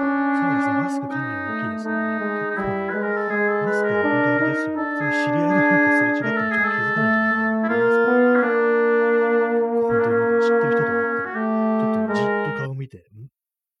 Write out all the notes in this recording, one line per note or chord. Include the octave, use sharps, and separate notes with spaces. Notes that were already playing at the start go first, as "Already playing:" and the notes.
Already playing: C#4 D4
C#4 D#4
A3
A3 D#4
G#3
D#4
G3 E4
G#3 B4
A#4
A4
G#3 G#4
A4
B4
A#4
D4
D#4
D4 A4
G#4
G#4
A3 A#4
A4
G#4
G#3 A4
A3
A3
E4
A#3 F4
B3
C#4
A#3 D4
C#4
D4
C#4
F#4
A3 G4
G#3 A#4